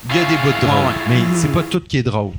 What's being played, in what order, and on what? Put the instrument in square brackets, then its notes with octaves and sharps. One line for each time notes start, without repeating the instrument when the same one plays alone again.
[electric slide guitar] E4 F4 G#4 C#5 F5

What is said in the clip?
Il y a des bouts de drôle. Mais c'est mhm. pas tout qui est drôle.